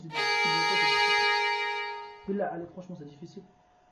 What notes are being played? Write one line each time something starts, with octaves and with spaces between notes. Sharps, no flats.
G#4 A#4